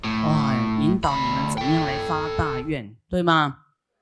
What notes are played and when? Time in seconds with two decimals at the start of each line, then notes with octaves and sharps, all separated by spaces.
0.04 A2
1.04 D2 B5
1.58 A4 G5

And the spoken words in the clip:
哇，引导你们怎么样来发大愿，对吗？